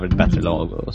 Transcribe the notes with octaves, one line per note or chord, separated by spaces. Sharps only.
G2
G#3
F3
G#2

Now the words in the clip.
för ett bättre lag och